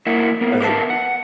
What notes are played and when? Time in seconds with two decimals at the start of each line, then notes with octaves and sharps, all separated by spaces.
0.06 A#3 E4 A#4 E5 F#5
0.41 B3 A#4
0.61 G4 A#4 B4 E5 F5 A5
0.90 F#5